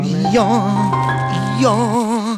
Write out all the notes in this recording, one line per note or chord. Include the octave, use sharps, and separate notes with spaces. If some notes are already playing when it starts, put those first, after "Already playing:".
Already playing: C#3
C3 G5
A#5
C6
G#6